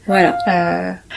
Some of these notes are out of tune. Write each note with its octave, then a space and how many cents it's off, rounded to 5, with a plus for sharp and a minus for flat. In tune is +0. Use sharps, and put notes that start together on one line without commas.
F5 +5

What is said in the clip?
Voilà. Euh,